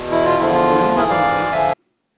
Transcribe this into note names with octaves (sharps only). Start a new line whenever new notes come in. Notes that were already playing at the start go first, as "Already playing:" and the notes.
Already playing: E2 B2
E4
F4
E2 D3 F3 E4
F4
G#2 E3 E4 G#4
D5 F5
D3 F3 E5 G#5